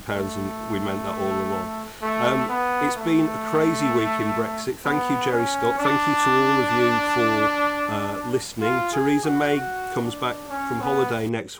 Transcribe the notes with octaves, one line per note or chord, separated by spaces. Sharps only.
A3
A3
B3
A3
B3
C#4
D4
F4
G#4
F#4
F#4
D4
C#4
B3